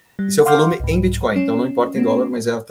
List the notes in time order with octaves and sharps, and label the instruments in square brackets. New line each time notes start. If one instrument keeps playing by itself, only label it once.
[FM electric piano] G3
F5 F#5 C6 D6 F6 G6
C2 G#2
C#4
A3 B3 C#4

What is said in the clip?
É o volume em Bitcoin. Então não importa em dólar, mas é,